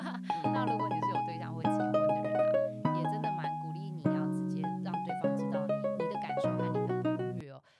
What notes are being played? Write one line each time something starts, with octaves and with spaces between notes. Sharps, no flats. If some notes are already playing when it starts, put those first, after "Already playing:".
Already playing: F#3 B3
G#5
B2 G#3 D#4 G#5
B5
G#5
B5
G#5
B5
G#5
B2 G#3 D#4 G#5
F#5
D#5
G#5
D#5
F#5
D#5
C#5
D#3 B3 D#4 B5
G#5
G#5
G#5
C#3 F#3 D#4
G#5
G#5
F#5
C#3 G#3 C#4 C#5
B4
C#5
D#5
C#5
B4
G#5
F#5
C#5
B2 F#3 B3 D#4 D#5
B4
G#4
F#4
D#4
F#4